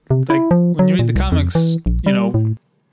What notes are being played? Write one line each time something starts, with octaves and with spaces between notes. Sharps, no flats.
C3
E4
F3
F#3
A#2
C2
F2
E3
A#1
G3
A2